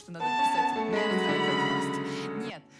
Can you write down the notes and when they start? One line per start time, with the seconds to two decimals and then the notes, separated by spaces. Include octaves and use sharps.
0.20 B3 A5
0.39 C#4
0.58 B3
0.76 A3
0.93 G#3 B5
1.11 F#3
1.29 D3
1.48 C#3